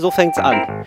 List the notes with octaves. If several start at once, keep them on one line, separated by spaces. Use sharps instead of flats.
G5
F#2
C4 E4 A#4
G#1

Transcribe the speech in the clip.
So fängt's an.